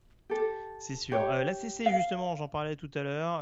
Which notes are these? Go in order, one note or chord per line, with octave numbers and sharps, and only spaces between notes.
G4 A4
G4 C#5
F5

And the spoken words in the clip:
C'est sûr. Euh, la CC, justement, j'en parlais tout à l'heure.